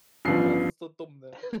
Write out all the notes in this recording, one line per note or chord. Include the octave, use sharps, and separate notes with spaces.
A1 G2 F3 B3 C7